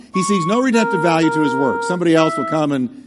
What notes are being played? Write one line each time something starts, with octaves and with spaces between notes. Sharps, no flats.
C#6
A#4
A#4
E5